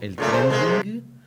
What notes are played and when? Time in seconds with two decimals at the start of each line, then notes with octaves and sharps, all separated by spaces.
0.18 A#2 C#3 A3
0.33 C5
0.50 G#3 A#3
0.65 C3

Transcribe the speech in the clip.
el trending.